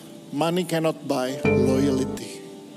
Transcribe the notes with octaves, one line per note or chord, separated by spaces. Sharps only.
G1 G#3 A4 D7